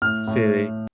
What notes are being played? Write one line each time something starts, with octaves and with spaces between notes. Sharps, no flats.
A2 F6
A2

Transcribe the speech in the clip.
se dé.